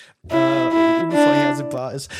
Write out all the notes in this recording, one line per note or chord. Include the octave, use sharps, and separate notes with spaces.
E4
E4
D4